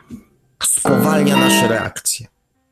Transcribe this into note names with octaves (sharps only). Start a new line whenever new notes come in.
A1 G3
E4 A#5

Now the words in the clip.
spowalnia nasze reakcje.